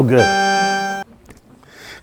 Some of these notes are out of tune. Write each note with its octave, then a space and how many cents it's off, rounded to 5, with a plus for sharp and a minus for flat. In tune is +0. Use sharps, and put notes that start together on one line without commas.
G3 -10 G5 +0